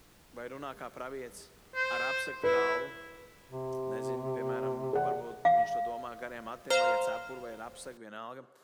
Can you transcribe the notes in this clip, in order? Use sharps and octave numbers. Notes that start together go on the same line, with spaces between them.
C5
E4 B4
C3
G#4 D5 F#5
F5
C5 F5 A#5 F6